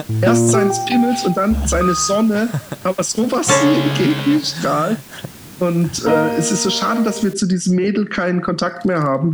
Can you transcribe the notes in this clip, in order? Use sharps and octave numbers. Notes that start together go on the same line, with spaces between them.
A2
A#2
G4
G5
G5
C#2
D#6
C#2 D3 G#3 C#4 A5
A#3 D#5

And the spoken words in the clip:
erst seines Pimmels und dann seine Sonne, aber sowas sie entgegengestrahlt. Und äh, es ist so schade, dass wir zu diesem Mädel keinen Kontakt mehr haben,